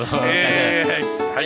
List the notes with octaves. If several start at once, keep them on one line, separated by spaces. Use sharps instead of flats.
B3 D4
D4 F#4
F#4 A4
E4 G#4
F#4 A4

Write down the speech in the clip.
えー、はい。